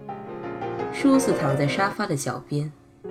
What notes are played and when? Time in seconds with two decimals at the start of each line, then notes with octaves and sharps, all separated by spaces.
0.09 A#1 G4
0.26 A#2 F3
0.43 A#1 F4
0.61 A#2 F3 G4
0.79 C2 G#4
0.96 A#2 F3
1.14 C2 A#4
1.22 C5
1.31 A#2 F3 D5
1.40 D#5
1.49 C2 D5
1.66 C3 D#3 C5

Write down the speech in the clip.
梳子躺在沙发的脚边。